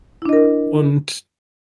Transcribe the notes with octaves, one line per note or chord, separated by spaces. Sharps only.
D4 E4 A#4 D#5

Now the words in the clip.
Und